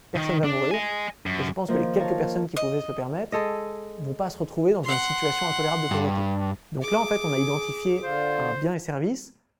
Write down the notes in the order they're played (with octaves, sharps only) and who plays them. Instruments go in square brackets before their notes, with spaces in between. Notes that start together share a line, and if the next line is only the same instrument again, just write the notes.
[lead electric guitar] D#3
D4
D#5 G#5
F#2
[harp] D#3 F3 A#3
A#4 C#5 F5 A5
[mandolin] D#5
[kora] G#3 A4 D#5
[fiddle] F#5 C6
[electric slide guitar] G2
[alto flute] G#4 [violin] D6
[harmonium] D3 F4 [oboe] C5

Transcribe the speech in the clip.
personne va mourir, et je pense que les quelques personnes qui pouvaient se le permettre vont pas se retrouver dans une situation intolérable de pauvreté. Donc là, en fait, on a identifié un bien et service,